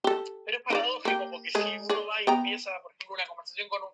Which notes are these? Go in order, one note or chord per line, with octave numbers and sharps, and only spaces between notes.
G4 A4
D#4 B4 D5
A#3 G4
G#3 A3 G#4
G#4 D5
B3 G5 A#5